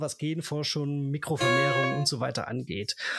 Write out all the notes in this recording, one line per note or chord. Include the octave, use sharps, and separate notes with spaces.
F4 C#5